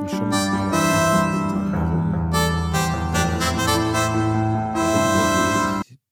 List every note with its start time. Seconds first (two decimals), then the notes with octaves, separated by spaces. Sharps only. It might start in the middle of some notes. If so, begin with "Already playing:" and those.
Already playing: D4
0.12 G3
0.32 G2 D5 G5
0.53 G3
0.72 E3 C5 E5
0.93 G2
1.13 G3
1.33 G3
1.53 G3
1.73 E2
1.93 E2
2.13 E2
2.33 G3 A4 D5
2.54 E2
2.73 E2 G4 C5
2.94 E2
3.14 A2 D4 G4
3.34 A2
3.40 C4 E4
3.54 A2 C5
3.67 A4 D5
3.74 E4
3.94 A2 C5 E5
4.14 A2
4.34 A2
4.55 A2
4.75 E4 C5 E5
4.95 G2
5.15 G3
5.35 G3
5.55 G3